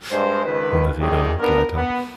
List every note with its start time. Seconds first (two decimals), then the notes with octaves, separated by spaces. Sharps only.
0.11 G2 G#3 C5
0.44 C#2 D#3 B4
1.00 C2 F#2 A2 D#3 G4 G#4
1.39 A#3 B3 D4 A#4
1.76 B3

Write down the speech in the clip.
ohne Räder, Gleiter,